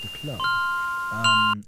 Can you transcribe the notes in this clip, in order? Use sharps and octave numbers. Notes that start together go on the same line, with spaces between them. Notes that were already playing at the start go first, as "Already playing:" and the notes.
Already playing: F7
C6 F6
C6 F6 F7